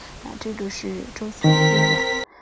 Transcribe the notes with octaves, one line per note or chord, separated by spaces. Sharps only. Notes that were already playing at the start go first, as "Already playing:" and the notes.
D#3 C4 A#4 B6